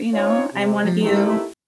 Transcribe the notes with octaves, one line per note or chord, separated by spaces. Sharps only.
C4 C#4 D#4 F4 C5 C#5
C3
A3 A#3 C4 D#4 E4 G4